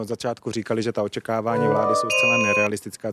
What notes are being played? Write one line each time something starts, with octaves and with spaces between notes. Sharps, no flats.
D3 B4
D5 D#5
C5 D#7 F7
D#7